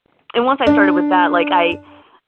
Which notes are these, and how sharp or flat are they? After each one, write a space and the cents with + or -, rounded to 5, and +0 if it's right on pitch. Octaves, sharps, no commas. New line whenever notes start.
D4 +0